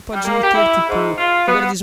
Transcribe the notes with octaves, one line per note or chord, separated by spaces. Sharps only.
G3
A#3
G4
E4
G#2
F4
B3